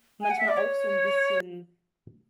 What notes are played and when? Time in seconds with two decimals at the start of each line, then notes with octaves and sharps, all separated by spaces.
0.21 G#5
0.30 F#5
0.39 E5
0.48 D5
0.57 C#5